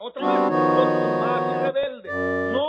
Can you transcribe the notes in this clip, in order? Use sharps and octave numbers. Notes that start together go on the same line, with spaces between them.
G3 B3 C4 D4 F#4
D#3 F3 B3 D#4 F#4 C#5
F#2 D5